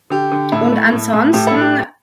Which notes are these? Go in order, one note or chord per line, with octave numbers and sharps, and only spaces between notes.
D3 G4
D3
A2 E4
A3
A2
A2
A2 G4
E4 A4
A2
G4